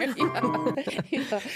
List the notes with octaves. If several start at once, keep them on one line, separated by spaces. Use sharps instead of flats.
C3 C6 D6
D#3 B5 C#6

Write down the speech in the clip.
ja. ja.